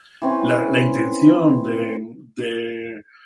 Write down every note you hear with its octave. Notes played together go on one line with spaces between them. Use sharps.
E3 C4 C#4 B4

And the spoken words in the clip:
la, intención de,